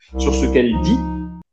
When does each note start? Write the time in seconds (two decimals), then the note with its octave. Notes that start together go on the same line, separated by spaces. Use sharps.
0.11 C2
0.72 C#2 F3 D#4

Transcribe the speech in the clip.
sur ce qu'elle dit,